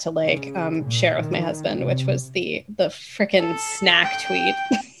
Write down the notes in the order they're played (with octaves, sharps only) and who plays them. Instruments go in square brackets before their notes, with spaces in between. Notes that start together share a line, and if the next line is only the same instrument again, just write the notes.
[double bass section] C#3
A#2
D#3
C3
[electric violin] A4
G5